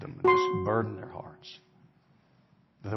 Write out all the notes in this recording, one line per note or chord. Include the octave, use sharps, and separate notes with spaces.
F#4 C6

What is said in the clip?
them, just burdened their hearts. They